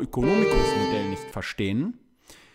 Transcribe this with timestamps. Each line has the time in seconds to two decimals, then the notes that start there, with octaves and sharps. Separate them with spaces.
0.23 G3 G4
0.37 D#3
0.51 C3 A4